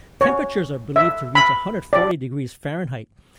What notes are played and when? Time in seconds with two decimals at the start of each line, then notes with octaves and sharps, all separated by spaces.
0.21 C#5
0.96 E5
1.35 B5
1.93 D5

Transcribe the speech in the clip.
temperatures are believed to reach 140 degrees Fahrenheit.